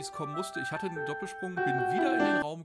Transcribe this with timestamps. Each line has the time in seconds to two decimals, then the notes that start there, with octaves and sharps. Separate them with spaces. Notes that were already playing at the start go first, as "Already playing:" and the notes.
Already playing: G4
0.14 D5
0.34 E5
0.55 G5
0.75 A5
0.96 A4 G5
1.57 F#4 G5
1.78 F#4
1.98 E4
2.20 D4